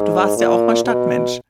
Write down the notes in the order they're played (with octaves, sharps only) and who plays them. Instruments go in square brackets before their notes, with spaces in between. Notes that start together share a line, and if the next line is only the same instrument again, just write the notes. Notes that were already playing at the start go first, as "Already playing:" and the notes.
Already playing: [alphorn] G#2
A#2
B2